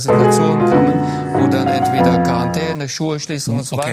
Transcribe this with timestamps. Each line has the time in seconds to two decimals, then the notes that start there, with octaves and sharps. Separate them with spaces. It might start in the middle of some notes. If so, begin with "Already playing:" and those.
0.08 B2 G#3 B3 A4
0.20 F#4
0.24 G#4
0.60 F4
0.71 F#2 D3 F#3 B3 F#4
1.35 G#2 F#3 C#4 F#4
1.66 F5
1.82 F#5
1.97 F2 F3 B3 F5
2.14 F5